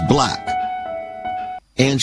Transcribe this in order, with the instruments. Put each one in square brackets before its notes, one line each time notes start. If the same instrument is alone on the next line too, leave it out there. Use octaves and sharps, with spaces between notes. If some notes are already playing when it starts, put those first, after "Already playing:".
Already playing: [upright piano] E5 F#5
G5
F#5
E5
F#5